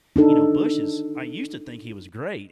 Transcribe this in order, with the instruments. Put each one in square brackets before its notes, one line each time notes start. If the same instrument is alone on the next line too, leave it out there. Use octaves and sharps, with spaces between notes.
[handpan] D4 D#4 A4